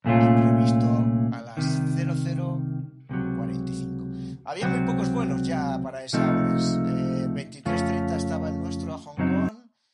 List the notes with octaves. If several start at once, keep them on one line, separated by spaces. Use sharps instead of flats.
C2 A#2 A3 C#4 F4
C2 C3 D#3
C#2 C3 F#3
C#2 C3 F#3 C4
C#2 C3 F3 A3 D#4
F2 C#3 A3 C#4 F4
F#2 C#3 F#3 C4 D#4